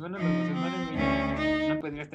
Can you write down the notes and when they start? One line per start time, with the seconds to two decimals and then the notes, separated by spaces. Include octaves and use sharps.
0.16 F3 D#4
0.54 C4
0.95 D2 C#4
1.37 D#4